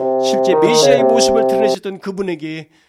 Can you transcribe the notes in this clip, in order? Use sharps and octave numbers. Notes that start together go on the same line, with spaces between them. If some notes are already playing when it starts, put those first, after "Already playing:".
Already playing: C3
D#3
D#3
C#3
C3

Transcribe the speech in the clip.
실제 메시아의 모습을 드러내셨던 그분에게